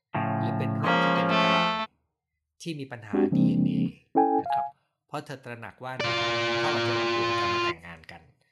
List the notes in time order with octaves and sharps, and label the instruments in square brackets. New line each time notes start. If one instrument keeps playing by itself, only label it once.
[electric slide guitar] A2 C#3 F3
[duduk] F3 [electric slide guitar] G#3 C#4 [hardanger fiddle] A#3
[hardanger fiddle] A3
[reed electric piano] G#3 C4 D4 F#4 G4
C#3 F3 G#3 A#3 C4 D4
C#4 E4 A4 G5 G#5
F5 G#5
[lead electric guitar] F4 D5